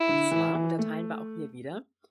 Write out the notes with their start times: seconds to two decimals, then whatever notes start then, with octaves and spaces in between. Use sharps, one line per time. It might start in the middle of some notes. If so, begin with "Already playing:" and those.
Already playing: E4
0.09 D3
0.31 E3
0.55 E3
0.79 A3